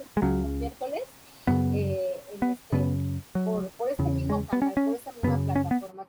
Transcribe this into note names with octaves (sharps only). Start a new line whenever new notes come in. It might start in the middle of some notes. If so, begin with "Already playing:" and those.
G#3
C#2 C#3 F#3
F#2 C#3 B3
B3
F#2 C#3 B3
F#3
E2 C#3
G#3
B3
C#4
C#4
F#2 C#3 B3
C#4
B3